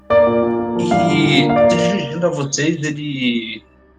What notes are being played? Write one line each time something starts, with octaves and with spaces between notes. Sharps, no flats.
A#3 D5
A#2
A#2
A#3
F3
G3 F5
D3
A#2
A#3
F5
A#3 D5